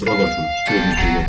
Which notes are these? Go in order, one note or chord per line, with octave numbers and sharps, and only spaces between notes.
F5
G3 A4
F#3